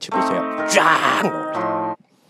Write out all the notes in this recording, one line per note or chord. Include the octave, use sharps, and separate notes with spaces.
A3 C4 D#4
D#3 A#4
D#4
A2 F3 C6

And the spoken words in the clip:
쳐보세요. 쫙 나옵니다.